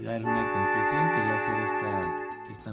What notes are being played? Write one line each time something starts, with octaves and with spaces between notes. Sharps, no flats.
D4 F#4 G#4 A5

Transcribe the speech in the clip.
dar una conclusión, quería hacer esta esta